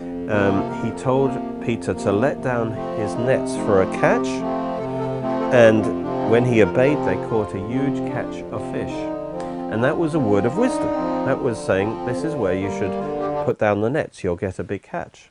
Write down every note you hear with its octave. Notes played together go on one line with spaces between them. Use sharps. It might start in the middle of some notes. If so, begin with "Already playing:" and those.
Already playing: F2
C3 F3 A#3
G4
A4
F2 A#4
C3 F3 A#3
F2
C3 F3 A#3
C3
F3 A3 C4
C3 D#4
F3 A3 C4 D#4
C3 G4
F3 A3 C4
C3 A4
A4
F3 A3 C4
A4
F2 G4
F4
C3 F3 C4 D4
D#4
F2
A#4
C3 F3 C4 A#4
A4
F2 F4
C3 F3 C4
F2 D4
C3 F3 C4
D3 D#4
F3 C4
D3 F4
F3 C4
D3 D#4
F3 C4
D3
F3 C4
D3
G3 A#3
D3 F4
G4
D4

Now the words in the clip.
um, he told Peter to let down his nets for a catch, and when he obeyed, they caught a huge catch of fish. And that was a word of wisdom. That was saying, this is where you should put down the nets, you'll get a big catch.